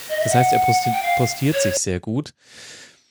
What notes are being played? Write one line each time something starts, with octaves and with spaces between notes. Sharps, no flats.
D#5
E5
F#5
F#5
G5
F5
C#5